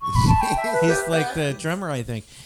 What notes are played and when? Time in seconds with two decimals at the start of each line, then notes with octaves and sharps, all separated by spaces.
0.02 C#6
0.15 B5
0.28 A5
0.41 G5
0.57 E5
0.73 B4
0.89 G4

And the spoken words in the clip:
He's like the drummer, I think.